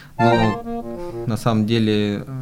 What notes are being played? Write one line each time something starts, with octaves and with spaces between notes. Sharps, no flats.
A#2 F5 A5
F3 G5 A#5
A5 C6
A#3
A#3
A#2
F3
A#2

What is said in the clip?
но на самом деле